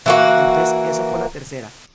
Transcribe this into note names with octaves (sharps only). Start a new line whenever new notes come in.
E3 A#3 F#4